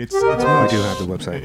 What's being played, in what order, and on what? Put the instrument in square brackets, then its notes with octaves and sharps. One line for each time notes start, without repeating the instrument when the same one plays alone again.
[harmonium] G4
A#4
D#5
B3
C5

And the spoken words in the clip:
It's it's much. We do have the website.